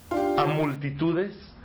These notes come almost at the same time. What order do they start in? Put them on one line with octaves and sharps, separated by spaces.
F4 D4 G4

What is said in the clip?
a multitudes,